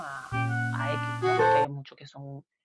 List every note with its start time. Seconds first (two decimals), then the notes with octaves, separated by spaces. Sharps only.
0.32 A#2 C#4 G4
0.49 F#5
0.78 D4
1.22 F#4 G#4
1.39 F#4 A4 C5